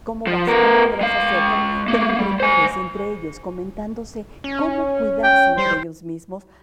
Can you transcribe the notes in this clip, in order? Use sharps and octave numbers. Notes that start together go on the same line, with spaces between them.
F3
B3 A#4
G#3 F5
A3 A#3
G3
C5 G#5
C#4
G5
G3 C5